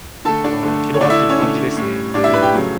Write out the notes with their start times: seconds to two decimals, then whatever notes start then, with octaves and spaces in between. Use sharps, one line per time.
0.25 D3 A3 A4 A5
0.44 D4 D5
0.63 D3 A3
0.94 C#5
1.01 D3 A3 D4 D5
1.10 E4 E5
1.29 C#4 C#5
1.39 D3 A3
1.77 A2 G3
2.14 A2 G3 D4 D5
2.24 E4 E5
2.33 B4 B5
2.42 G4 G5
2.53 C#3 F#3 A3